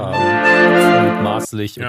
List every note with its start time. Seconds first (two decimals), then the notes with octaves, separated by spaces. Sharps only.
0.13 F3 A3 D4 A5
0.44 A5
0.75 F5